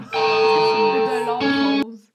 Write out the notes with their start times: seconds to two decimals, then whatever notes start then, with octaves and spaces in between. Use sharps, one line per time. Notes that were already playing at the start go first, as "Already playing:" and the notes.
0.14 A4 G5 A#5
1.41 C#4